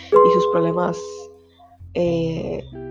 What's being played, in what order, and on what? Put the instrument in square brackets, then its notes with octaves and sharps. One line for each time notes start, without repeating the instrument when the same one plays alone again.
[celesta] G#4 B4 C6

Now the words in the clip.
y sus problemas eh,